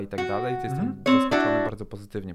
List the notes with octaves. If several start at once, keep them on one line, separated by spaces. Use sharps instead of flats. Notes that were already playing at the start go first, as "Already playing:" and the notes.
F#4
C4 C#5
D4 E4 F#4